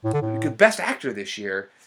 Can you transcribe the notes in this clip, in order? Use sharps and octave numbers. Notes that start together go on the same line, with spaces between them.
A2
D3
A2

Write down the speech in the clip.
because best actor this year